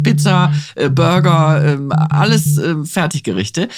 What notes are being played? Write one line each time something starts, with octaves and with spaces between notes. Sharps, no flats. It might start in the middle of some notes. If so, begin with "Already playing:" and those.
Already playing: D3
C3
D3
D#3
D3
D#3
D3